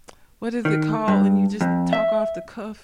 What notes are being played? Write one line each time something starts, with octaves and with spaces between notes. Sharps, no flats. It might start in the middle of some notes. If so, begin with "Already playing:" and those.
D#3
G2
F2
E5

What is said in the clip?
what is it called when you just talk off the cuff?